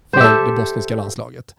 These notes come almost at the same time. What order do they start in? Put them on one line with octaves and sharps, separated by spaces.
C5 G4 E5 A4